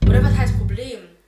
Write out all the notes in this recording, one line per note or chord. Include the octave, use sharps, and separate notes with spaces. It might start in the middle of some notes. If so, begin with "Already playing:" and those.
A1 G2